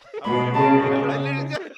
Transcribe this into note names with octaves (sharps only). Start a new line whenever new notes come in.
B2 B5
C#3 A5